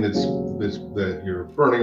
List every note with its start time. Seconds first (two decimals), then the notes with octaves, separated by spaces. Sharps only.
0.14 E1 D#2 C#3 F#3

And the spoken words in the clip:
that's, that's that you're burning